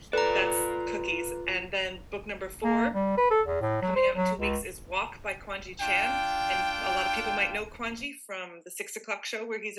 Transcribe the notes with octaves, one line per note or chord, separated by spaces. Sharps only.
F4 A4 B4 D5 A#5
A#3
G3
B4
A4
E2
A2
F#3
C5
F#3
C#2
D4 F4 G5